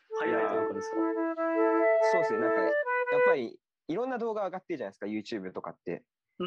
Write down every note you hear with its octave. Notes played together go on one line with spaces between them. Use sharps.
A4
E4
A4
A4
E4
E4
E4
A4
E5
A4
A4
E4
D5
B4
B4